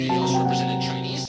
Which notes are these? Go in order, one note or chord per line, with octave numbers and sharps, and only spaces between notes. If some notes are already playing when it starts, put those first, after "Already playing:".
Already playing: C3
F#3 A5
A#5
C3
G5
F#3 F#5